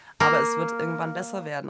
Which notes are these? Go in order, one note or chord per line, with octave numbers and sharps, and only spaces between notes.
A#3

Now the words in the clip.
Aber es wird irgendwann besser werden.